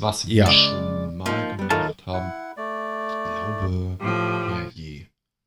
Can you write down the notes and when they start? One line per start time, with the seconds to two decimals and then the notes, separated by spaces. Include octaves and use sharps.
0.46 C#3 G#3 D5
1.26 F3 A#3 D#4
1.59 G3 B3
1.70 D#2 A2 D#4 F4 A#4 A5
2.13 E4 F#5
2.57 A3 D5
4.00 A2 F3 G4